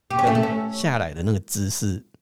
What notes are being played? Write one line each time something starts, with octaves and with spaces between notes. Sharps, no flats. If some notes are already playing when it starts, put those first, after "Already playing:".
G4
C#4
A3
A4
C#4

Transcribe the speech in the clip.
跟下来的那个姿势